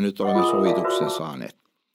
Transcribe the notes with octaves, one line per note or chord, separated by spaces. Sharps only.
D#5 F#5 D6
F4 G#4 G#5 D#6
A#4 E5
D5 E5 F5 G#5 A5 D6
F#4 B4 C5 E5
A5 D6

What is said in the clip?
nyt olemme sovituksen saaneet.